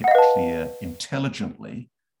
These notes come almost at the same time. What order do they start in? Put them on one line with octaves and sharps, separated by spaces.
F#5 D#5 F5 B4 A5